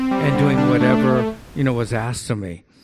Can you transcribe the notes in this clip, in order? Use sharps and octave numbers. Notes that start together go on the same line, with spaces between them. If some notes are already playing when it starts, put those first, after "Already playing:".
Already playing: C4
G3
D3
D4
A3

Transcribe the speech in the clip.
and doing whatever, you know, was asked of me.